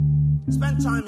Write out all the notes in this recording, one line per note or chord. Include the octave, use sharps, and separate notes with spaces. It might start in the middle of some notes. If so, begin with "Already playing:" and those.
Already playing: D2 D3
D2 D3 C4
C#4